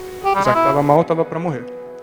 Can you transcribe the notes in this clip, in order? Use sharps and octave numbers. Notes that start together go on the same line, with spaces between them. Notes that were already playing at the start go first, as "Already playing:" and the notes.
G4
G3
G#3
E4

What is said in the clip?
Isaac estava mal, estava para morrer.